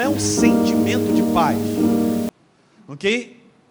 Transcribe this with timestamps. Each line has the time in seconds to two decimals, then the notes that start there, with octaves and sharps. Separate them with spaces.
0.03 G#2
0.37 G3 A#3 D#4
0.71 G#2
1.07 G3 A#3 D#4
1.41 G#2
1.76 G3 A#3 D#4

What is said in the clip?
é um sentimento de paz. Ok?